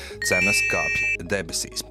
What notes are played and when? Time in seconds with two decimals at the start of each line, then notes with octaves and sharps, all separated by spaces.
0.22 A#6
0.32 D7
0.42 E7